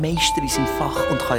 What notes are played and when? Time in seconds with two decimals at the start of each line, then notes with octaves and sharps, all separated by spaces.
0.17 A5
0.49 E4 G4
0.96 C5 C#5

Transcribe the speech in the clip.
Meister in seinem Fach und kann